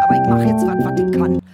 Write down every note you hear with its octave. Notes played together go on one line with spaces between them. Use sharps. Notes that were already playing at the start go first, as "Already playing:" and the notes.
Already playing: G5
C2
A#2
A3
F#3
C2
F#3
F2